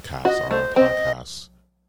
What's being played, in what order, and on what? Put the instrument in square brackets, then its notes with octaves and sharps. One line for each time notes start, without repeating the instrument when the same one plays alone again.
[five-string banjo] F#4 [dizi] D#5
[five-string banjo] A3 [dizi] C5
[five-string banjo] C4 [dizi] D#5